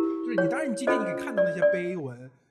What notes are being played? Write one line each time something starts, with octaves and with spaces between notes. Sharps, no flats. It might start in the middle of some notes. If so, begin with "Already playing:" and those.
Already playing: E4 G4 A#4
C#5
C#4 F4 A4 C5 D#5
D5
D5